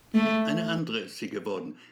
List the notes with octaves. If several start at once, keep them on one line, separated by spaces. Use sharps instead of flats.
A3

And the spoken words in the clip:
Eine andere ist sie geworden.